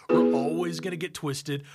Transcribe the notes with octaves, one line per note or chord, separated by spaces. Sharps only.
B3 E4 F4 G#4 B4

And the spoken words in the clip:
We're always going to get twisted.